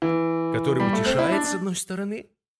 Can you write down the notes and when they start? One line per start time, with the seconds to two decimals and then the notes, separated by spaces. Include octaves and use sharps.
0.02 E3
0.80 G3
0.93 A3
1.06 C4
1.19 E4
1.32 D4
1.44 D4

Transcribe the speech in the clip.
который утешает с одной стороны,